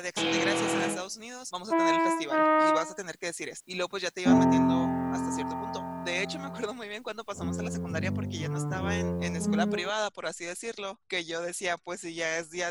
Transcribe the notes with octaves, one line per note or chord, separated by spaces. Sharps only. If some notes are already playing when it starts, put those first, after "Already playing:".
E3 G#3
E4
D#4
F2 C3
F2
G1
D3
F2
G#3